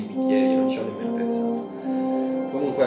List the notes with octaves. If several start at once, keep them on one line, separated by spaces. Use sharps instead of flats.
C4
A#3
C4